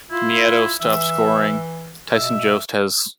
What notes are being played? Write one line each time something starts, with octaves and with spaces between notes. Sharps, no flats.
E4 F4
E3 E5
B2 E5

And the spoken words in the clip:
Nieto stopped scoring. Tyson Jost has